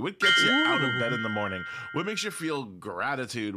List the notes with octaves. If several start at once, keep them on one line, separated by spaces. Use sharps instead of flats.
F6 G6 A#6 C7 F#7 G7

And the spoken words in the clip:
What gets you out of bed in the morning? What makes you feel gratitude?